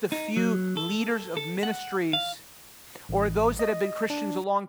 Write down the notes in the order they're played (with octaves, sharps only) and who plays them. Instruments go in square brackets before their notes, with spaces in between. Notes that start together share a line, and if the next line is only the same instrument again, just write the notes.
[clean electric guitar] D#4
F#3
A4
A4
F#5
F5
[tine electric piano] A1
D#5
D4